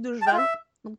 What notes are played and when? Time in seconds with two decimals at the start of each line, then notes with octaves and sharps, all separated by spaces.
0.22 A5
0.27 G5
0.32 F4
0.37 E5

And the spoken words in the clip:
de cheval. Donc